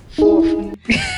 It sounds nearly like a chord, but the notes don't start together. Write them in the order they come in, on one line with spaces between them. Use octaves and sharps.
D#4 G#4 E4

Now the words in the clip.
Fofo, né?